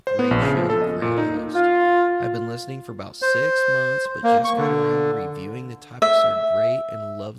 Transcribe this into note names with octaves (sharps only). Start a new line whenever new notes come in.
C5
B3
A#1
C#3
F3
A4
D#5
A#2
D#4
F4
C5
A#3
C#6
D3
E5